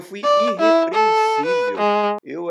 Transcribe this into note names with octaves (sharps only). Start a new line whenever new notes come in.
D5
E4
A4
B4
G#3